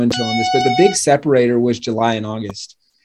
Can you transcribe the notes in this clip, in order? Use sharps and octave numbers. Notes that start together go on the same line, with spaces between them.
F#5